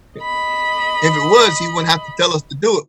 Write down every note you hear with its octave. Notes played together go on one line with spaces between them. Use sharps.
D#5 B5